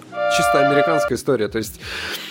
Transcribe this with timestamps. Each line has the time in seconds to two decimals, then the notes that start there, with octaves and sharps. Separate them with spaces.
0.16 D5 F5